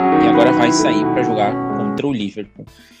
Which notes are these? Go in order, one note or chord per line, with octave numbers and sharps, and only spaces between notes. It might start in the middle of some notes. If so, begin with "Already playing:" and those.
Already playing: F#3 C#4 G#4
D#3
B4
E4
A3
B2
F#4
C#4
G#3